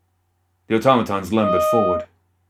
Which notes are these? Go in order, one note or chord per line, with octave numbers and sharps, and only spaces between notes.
D#5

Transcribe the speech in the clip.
The automatons lumbered forward.